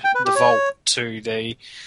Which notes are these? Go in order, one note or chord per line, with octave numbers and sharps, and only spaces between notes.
G5
B4
G4
C#5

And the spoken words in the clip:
the vault to the